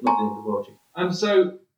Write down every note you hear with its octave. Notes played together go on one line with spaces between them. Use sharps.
G#5 A#5 C6 C#6